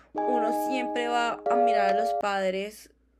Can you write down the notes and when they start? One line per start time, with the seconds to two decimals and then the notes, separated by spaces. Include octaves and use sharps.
0.15 D#4 G#4 D#5 G#5
1.46 G#4 D5 F5